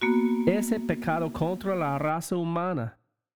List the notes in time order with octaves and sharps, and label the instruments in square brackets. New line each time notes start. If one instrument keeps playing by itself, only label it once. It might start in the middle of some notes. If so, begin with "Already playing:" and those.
[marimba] A#3 B3 F#4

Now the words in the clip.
ese pecado contra la raza humana